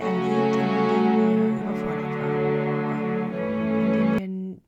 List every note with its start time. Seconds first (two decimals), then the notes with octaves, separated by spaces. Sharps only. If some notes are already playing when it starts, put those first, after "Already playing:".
Already playing: C#3 F#3 A3 C#4 F#4
1.58 D3 F#3 A3
3.30 G2 E3 A3 C#4